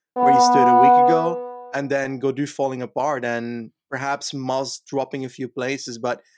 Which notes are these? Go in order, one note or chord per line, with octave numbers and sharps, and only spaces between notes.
B3